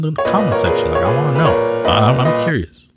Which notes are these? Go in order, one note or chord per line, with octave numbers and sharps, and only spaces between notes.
C#5
A#2 B4 D#5
B4 D#5
A#4 C#5
A#2 G#4 B4
C#5
A#2 G#4 B4
B4
A#2 A#4 C#5
A#2 B4 D#5
A#2 B4 D#5